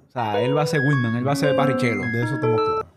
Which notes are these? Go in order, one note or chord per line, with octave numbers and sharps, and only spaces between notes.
A#5
B4
G#6
C#6
C#4
C5
B3
C7
G#6
D#4
A4
E6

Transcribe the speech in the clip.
O sea, él va a ser Whitman, él va a ser Barrichello. De eso estamos claros.